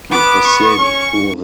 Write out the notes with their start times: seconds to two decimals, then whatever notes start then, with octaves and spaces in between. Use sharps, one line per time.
0.11 B3 D6
0.45 C#6
0.79 C#4